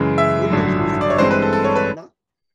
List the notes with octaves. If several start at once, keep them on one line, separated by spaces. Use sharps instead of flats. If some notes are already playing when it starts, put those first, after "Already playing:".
Already playing: F#2 C#3 E3 G#3
E5
A1 G2 D3 F#3
D5
C#5
G2 E3 G#3 C4 C5
B4
A4
A4
C#5
B4